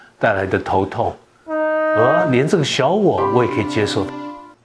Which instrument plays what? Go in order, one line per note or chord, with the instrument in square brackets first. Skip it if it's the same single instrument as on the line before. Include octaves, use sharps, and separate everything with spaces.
[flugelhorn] D#4
[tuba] C3 [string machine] D4 [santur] F4 B5 [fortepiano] G4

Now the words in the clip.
带来的头痛，而连这个小我我也可以接受，